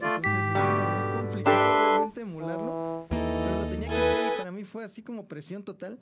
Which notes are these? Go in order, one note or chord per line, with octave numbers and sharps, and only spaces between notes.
A3 F4 D5
G#2 G4 B6
B2 D3 G3
D4 G4 A4 B4 E5 C6
E3
D#2 E3 A#3 D#4 A4
E4 A4 B4 G#5 D#6